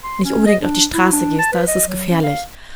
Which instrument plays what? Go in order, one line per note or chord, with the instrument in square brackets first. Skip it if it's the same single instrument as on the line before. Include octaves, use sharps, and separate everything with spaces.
[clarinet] C6
C#4
D#5
D4
E4
D4
A5
B4
D#5
F#3
C#4
F5